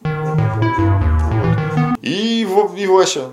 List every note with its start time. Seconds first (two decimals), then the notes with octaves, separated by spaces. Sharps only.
0.05 D#3
0.38 A2
0.62 E4
0.79 G2
1.01 D#2
1.31 A2
1.44 E3
1.58 D#3
1.77 B3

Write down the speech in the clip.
В этом плане, да. Вот. И, и Вася.